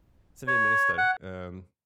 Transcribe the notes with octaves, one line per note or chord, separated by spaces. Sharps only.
C#5
F#5